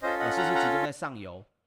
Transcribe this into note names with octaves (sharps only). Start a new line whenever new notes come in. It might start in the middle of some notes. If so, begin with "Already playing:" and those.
C#4 F4 A4 C5 D#5
D#5 F#5
F#5 A#5
F#5 A#5